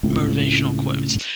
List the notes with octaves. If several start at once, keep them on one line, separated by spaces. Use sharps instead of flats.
C#2 A2 C3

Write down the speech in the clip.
motivational quotes.